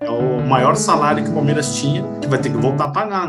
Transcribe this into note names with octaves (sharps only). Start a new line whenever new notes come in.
D4 D5
D3
D3
A3
G#3
D4
A2
E3
B3 E5
A2
A2 E5
G#3
D4
D3
D3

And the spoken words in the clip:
É o maior salário que o Palmeiras tinha, que vai ter que voltar a pagar,